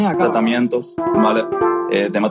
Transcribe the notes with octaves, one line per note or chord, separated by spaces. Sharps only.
F4
E4 G4
E4
F4
E4 G4
G4
F4 A4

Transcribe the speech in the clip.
ya, acaba. tratamientos vale eh, tema